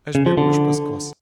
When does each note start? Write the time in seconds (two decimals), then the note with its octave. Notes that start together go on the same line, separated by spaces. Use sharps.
0.15 C#3
0.26 F3
0.38 D3